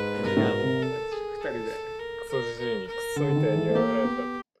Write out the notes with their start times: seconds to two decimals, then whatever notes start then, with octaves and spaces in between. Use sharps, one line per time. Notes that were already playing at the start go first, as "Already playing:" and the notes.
Already playing: G#2 B4
0.24 G2 A#4
0.37 A2
0.44 G#2
0.63 C3
0.82 A4
1.12 G#4
1.41 A4
1.99 A#4
2.29 A#4
2.58 A#4
2.87 A#4
3.16 D3 A4
3.29 D3
3.36 D#3
3.55 E3
3.69 A3
3.75 A#3 G4
4.04 B3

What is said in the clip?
鬼煽られたでしょ、二人で。クソじじいにクソみたいに煽られた。